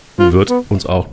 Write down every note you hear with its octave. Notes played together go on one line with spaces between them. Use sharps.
F4
B3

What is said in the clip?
wird uns auch